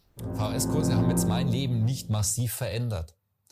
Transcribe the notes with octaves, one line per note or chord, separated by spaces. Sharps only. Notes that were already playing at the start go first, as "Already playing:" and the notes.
A1 F2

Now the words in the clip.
VHS-Kurse haben jetzt mein Leben nicht massiv verändert.